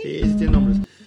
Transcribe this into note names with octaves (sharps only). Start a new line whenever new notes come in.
G#3
F#3
G3